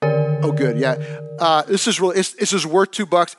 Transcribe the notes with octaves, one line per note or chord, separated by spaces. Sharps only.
D3 D#3 A#4 D5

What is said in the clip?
Oh, good. Yeah. Uh, this is really, this is worth two bucks.